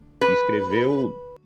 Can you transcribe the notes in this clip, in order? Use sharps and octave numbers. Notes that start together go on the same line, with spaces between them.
B4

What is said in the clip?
escreveu